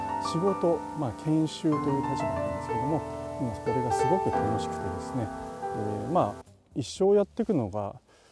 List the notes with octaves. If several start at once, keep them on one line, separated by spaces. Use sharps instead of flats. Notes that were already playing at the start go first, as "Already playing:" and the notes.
Already playing: G2 E3 A3 C4 A5
A#5
D6
D6
E1 E2 D3 C6
A#5
A5
E5
D5
A4
A4
G4
A4
F2 E3 A#3 G4
G4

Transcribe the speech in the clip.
仕事、まあ、研修という立場なんですけども今これがすごく楽しくてですね、えー、まあ一生やっていくのが